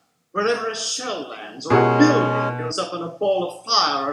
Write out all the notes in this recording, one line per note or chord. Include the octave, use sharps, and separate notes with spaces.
B2 G#3 C#4 F4 G4 G#4 A#4 F#5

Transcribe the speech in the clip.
wherever a shell lands or a building goes up in a ball of fire or